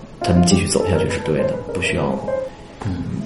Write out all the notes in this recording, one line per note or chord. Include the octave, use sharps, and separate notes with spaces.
F4
F4
G4
A4
A#4
B4
B4
C5
B4
A#4
A#4
B4
C5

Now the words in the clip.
他们继续走下去是对的，不需要。嗯